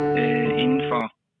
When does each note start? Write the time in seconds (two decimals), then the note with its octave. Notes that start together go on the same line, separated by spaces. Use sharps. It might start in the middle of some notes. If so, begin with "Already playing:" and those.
Already playing: D3
0.46 D3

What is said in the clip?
øh, inden for